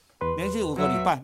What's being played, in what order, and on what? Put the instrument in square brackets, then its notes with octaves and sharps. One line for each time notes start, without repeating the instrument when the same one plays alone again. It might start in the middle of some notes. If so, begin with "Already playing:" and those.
[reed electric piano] E2 B4 C6
[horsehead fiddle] F#3 E5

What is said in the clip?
连续五个礼拜。